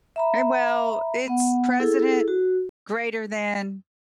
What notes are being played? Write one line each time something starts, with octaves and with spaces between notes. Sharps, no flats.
E5 A#5 B5
B3 F#5
E4 G#4 A4
F#4